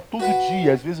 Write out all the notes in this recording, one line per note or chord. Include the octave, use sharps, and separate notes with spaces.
F#4 B4 F#5